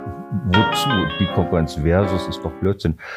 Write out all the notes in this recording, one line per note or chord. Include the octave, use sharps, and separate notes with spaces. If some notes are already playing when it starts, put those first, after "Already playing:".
Already playing: G#3 C#4 F4
E2 C#3 G3 A#4
G#4
C5
C#5
G3 C4 F4
G3 C#4 E4 G4 C#5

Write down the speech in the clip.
wozu die Konkurrenz versus ist doch Blödsinn.